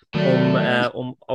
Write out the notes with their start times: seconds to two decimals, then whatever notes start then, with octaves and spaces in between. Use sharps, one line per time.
0.14 A2 D#3 F#3 A3 D5